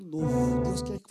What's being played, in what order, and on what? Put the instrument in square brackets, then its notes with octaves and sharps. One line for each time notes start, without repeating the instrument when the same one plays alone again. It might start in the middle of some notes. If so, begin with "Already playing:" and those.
[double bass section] D2 C3 B3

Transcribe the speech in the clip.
novo. Deus quer que